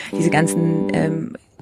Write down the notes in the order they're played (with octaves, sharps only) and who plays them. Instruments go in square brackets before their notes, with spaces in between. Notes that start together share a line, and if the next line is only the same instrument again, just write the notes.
[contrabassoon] G2